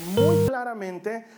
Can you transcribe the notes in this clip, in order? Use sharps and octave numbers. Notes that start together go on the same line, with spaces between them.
G#2 D#3 G3 A#4